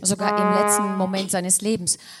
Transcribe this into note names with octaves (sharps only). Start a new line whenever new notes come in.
G#3